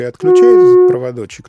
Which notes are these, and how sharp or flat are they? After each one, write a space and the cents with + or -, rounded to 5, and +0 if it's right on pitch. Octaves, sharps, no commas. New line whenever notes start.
F#4 -30